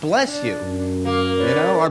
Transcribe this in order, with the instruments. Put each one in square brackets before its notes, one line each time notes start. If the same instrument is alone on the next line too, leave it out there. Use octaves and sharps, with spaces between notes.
[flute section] D4
[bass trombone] F#2
[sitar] A#3 [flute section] F5
[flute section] C#4 B4 D5